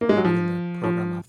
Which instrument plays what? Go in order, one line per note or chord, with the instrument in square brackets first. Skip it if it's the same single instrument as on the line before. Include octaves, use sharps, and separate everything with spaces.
[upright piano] A#3
G#3
F#3
F3
F3